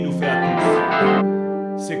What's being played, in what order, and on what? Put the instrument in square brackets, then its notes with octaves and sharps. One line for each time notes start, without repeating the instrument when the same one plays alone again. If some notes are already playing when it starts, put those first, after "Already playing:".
[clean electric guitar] G4 A5
E3 F3 G3 F4 G4
F3 G#3 A#3 C4 D#4 E4
B3 G4
F4 G4 G#4 E5 F#5
D#2 C4 D#5 C6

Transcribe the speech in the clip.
nous fait à tous, c'est